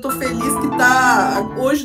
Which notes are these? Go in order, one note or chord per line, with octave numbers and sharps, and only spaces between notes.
E3 E6
E3 E6
A3 D6
C3 B5
E3 A5
C3 G5
C3 G5
A3 G5
D3 B5
D3